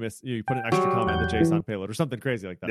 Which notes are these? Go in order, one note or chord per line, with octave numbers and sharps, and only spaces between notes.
G5
F#3 G3 G5
E2 F#5 G6
E3